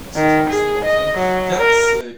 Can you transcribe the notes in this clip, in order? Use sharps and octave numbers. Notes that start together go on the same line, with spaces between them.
D#3
G#4
D#5
F#3
A#4